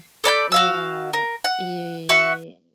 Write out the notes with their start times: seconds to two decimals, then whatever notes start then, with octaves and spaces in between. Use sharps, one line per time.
0.24 A4 D5 B5 G6
0.52 F#4 F5 E6
1.13 A#4
1.44 F#5
2.09 F#4 E5 F#5 C#6